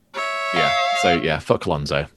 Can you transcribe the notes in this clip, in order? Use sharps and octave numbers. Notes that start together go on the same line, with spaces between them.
C#5 E5
F5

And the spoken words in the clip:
Yeah. So yeah, fuck Alonso.